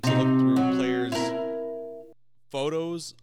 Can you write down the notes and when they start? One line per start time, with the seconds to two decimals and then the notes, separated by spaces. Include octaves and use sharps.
0.03 C3 D#4
0.56 F#3
1.12 E4 A#4